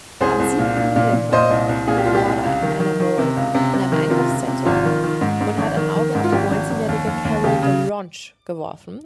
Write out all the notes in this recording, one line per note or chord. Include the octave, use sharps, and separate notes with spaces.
C2 G#4 C5
C2
A#2
A#2
A#2
A#2
A#2 C5 D#5
C2
C2
A#2 G#4
G4
C2 F4
G4
C2
C#2
D#3
D#3
D#3
C3
C#2
C3
C3
D#3
C3 F4
C#2
C3
G#1 F4
D#3
D#3
G#2
G#2
G#1
D#3
D#3
G#2
F4
G#1 G4
G#1
G#1
D#2
D#2
D#2
C#3 G4
C#3